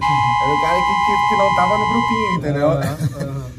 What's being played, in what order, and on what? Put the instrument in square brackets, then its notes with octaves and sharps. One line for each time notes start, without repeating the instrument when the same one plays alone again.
[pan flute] G#5 [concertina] B5 C6